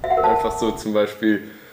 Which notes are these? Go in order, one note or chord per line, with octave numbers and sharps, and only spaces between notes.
E5
F#5
A#4
A5